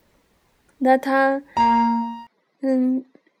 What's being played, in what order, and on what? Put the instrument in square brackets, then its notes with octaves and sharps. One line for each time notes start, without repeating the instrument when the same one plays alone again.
[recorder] A#3 [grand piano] A#5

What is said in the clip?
那他，嗯。